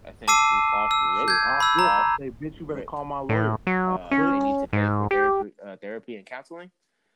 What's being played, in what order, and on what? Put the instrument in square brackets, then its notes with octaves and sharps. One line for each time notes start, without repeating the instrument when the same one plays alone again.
[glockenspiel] A5 D6 E6 C7 D#7
E6
G6 G#6
B5 E6
A#5
[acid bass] A2
F#3
C#4
G#2
G4